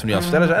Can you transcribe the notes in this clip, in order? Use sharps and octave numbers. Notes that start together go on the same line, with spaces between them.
F3